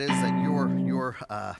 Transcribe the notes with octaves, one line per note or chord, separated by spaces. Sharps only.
B1 C3 F#3 A5 B5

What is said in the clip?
is that your, your uh,